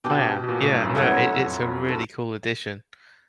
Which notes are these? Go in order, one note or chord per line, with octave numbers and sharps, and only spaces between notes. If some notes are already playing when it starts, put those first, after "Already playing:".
B2 D4 G4 B4
B2
A#2
A2
G2
F#2
E4 A4 C#5 F#5
F2
F2
D#4 F#4 A4